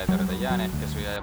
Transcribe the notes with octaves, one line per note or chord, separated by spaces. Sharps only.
F#3 G3
F#3
D2